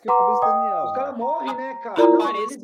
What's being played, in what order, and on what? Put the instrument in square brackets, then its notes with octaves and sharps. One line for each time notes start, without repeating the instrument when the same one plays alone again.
[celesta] B4 F#5 A#5 C6 D6
D#5 G5 D#6
A#5
E4 F4 A#4 D5 A#5
C#6